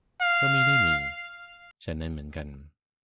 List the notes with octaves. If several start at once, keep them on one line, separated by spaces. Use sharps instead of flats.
F5